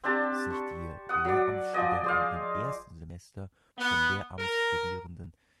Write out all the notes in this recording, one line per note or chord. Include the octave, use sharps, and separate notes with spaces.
C4 D4 G4 A5
C#6
F#5 D#6
F#3 D5
F3 D5 D#5 G#5
G#4 C5 F5
B3
A#4